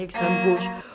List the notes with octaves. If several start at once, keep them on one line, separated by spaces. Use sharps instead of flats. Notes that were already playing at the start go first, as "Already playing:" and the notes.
F#3 A#3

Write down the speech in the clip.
extrême gauche.